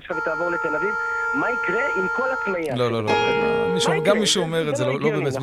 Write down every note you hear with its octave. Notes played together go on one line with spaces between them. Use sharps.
A4 A#4
G#4 A#4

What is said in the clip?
שלך ותעבור לתל אביב? מה יקרה אם כל עצמאי לא, לא, לא, לא. יקרה? גם מי שאומר את זה לא לא באמת נכון?